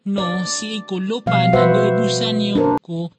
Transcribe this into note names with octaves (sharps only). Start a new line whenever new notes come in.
D5
B2 F3 G3 F5
F#4 B4 C5 E5 F#5
D4 A#4 C5